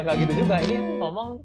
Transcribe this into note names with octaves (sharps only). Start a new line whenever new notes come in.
D#3 F3 A#3 F4 D#5 F#5
F3 G3 A3 B3 D4 A#4
E2 D#4 G#4
G#3 F4 F#4 B4 C#5 D5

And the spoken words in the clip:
nggak gitu juga. Ini yang ngomong,